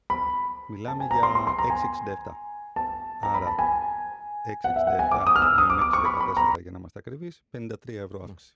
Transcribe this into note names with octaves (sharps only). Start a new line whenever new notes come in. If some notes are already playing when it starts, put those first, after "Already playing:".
B5
A5
G#5
A#5
C6
C6
C6
A#5
G#5
A5
A#5
B5
A5
G#5
F#5
E5
F#5
G#5
D6
D#6
F6
E6
D#6
D6
D6
C#6
B5
B5
A#5